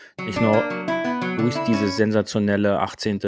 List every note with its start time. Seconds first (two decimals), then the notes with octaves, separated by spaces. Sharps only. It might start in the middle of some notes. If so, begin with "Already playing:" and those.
0.18 F#3
0.36 D4
0.53 A#3
0.70 F#3
0.88 E4
1.04 B3
1.22 F#3
1.39 D3
1.55 E4
1.73 C#4